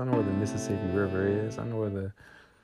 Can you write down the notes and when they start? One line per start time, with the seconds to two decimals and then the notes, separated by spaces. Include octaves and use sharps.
0.13 A2 C3 A3 D4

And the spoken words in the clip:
I know where the Mississippi River is, I know where the